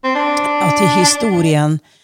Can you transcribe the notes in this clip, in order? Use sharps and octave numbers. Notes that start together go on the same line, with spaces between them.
C4
D4
D4